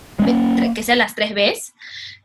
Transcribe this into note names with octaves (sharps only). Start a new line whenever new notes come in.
G#3 A#3 C4 C#4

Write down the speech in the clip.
que sean las tres veces,